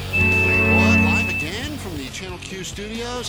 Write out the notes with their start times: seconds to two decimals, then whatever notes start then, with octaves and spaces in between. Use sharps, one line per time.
0.13 F#2 A3 E7